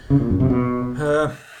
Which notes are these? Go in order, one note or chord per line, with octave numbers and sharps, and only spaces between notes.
C#3
A#2
F#2
C3
B2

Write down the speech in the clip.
Öö,